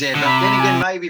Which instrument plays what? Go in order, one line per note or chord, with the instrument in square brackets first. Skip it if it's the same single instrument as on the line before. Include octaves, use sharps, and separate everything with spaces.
[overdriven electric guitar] D3
[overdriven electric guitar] C3 [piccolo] B5
[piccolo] B5
G#5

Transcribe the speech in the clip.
there. But then again, maybe